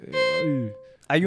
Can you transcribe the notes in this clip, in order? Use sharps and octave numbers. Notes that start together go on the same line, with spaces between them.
C5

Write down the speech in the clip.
eh, ay, Hay Eh.